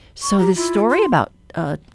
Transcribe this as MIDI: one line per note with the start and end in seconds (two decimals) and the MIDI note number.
0.22 0.37 85
0.39 0.50 67
0.39 0.52 82
0.55 0.81 64
0.55 1.02 65
0.90 1.07 84